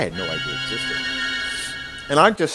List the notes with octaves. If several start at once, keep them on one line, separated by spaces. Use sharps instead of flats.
C3 F6 F#6 G#6 A#6 C#7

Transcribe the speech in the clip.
had no idea existed. And I just